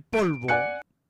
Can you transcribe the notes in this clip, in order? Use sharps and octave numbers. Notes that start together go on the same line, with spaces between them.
D7
D5 F#5 G#5 F#6 C#7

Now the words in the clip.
polvo.